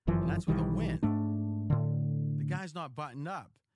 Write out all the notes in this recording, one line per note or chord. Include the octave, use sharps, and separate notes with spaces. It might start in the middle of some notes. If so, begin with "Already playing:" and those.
G1 F#2 E3 F3
B1 D#3 E3 G3
G#2 A3 D4
A2 D3